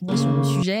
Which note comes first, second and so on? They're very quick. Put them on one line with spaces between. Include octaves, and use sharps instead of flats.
A#3 C#3 A3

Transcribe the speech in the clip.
moi sur le sujet.